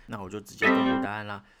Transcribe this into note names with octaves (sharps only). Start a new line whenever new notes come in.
G3 C4 A4 D#5 E5